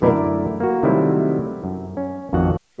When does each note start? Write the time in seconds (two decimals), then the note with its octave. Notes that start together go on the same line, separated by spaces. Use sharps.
0.02 F#2 D3 A3 E4 A#4 D5
0.60 A#3 F#4
0.83 C3 D#3 F#3 G3 A3 E4
1.64 F#2
1.97 C#4
2.33 A1 F2 D#3 F#4 F#5